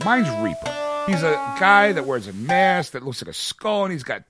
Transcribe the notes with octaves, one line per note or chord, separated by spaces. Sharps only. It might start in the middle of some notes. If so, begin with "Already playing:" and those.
E4
D4
C#4
G5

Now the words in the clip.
Mine's Reaper. He's a guy that wears a mask that looks like a skull, and he's got